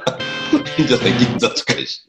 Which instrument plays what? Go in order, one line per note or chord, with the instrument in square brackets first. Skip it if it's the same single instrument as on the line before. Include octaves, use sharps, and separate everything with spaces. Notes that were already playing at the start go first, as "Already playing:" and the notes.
[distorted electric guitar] D#2 C#3 [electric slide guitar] C5
[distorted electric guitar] D3
[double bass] B2 [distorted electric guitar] D3 [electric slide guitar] F#3 A3 F4